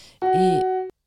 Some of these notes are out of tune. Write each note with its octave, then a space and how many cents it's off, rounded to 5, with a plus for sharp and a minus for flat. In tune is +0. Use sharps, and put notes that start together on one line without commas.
F#4 +15